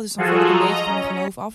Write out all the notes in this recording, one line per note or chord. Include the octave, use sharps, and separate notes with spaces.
F3 F4 F#4 G#4 A4
D#5 A#5
C#4